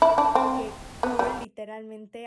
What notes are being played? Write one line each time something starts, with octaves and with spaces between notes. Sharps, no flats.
E4
D4
C4
B3
G3